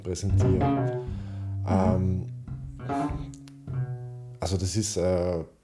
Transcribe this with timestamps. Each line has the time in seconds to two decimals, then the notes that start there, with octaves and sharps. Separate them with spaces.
0.29 G2
0.40 B2
0.50 A2
0.61 C#3
0.76 B2
1.07 G2
1.85 B2
2.48 C#3
2.63 C#3
2.79 B2
2.89 C#3
3.00 D3
3.10 C#3
3.67 C#3
3.73 B2